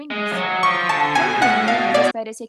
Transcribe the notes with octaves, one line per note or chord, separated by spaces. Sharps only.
G#3
F3
F#3
F3 C#6
D3 A5
B2 G#5
B2
A2 F#5
B2 F5
B2 D5